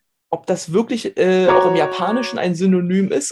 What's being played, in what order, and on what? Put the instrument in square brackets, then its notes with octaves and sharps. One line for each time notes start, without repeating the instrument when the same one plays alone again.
[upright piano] F#4 C#5 A#5 D6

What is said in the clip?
ob das wirklich äh, auch im Japanischen ein Synonym ist.